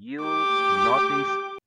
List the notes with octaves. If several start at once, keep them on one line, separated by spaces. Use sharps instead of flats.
G4 D6